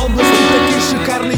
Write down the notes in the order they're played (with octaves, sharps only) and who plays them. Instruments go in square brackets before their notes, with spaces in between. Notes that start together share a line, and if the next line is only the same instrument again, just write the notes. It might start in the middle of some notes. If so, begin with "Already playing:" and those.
[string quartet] C#4 D4 F#4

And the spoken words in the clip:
області такий шикарний